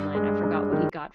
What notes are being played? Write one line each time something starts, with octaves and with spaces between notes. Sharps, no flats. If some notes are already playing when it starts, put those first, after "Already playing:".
Already playing: G2
G#3
G2
D#3